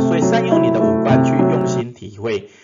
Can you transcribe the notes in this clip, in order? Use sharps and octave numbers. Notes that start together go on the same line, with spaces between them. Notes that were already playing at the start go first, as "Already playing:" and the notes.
Already playing: C3 A3
F#3
E4
A3
C3
F#3